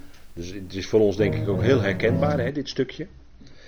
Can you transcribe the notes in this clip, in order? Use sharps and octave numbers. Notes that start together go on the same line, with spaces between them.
D#2 A2 D#3
F#2 A2 C3 D#3 F3 F#3
G1 G#2 E3 A#3 C#4